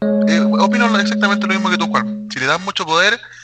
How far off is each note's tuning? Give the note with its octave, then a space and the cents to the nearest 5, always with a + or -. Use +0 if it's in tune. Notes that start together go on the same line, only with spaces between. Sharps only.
G#3 +25 C#5 +0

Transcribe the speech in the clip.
eh, opino exactamente lo mismo que tú, Juan. Si le dan mucho poder,